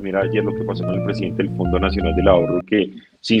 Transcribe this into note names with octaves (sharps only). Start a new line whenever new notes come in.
A#2 A4
A3
A#2
F3
D#5
A#2 D5
A3
A#2
F3
D2 F5
G3
D2 F5
D3
D#5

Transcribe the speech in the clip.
Mira ayer lo que pasó con el presidente del Fondo Nacional del Ahorro, que sin